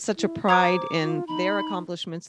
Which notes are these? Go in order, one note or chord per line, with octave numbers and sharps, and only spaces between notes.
E4
C5 A#5 D6 D#6 G#6
F4
D#4 B5